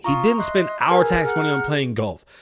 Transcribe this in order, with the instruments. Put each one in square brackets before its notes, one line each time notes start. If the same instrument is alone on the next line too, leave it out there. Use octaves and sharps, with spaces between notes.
[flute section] F4 [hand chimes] A#5 C#6 D#6
[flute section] D#5 C6 [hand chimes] E5 F#6
[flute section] G#4 B4 A#5 [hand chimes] A#4 G#5 F6
[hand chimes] G#4 [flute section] F#5 A#5 F6